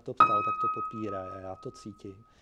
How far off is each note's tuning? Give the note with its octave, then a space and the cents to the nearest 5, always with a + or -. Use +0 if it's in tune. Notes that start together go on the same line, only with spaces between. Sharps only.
D#6 +25